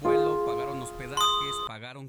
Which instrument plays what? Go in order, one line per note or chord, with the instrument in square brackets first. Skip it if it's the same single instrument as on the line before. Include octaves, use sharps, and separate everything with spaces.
[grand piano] F4 G#4
[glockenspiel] C6 D#6